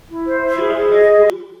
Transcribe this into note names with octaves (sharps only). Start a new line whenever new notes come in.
E4
C5
E4
G#4
G#4
D#5
G#4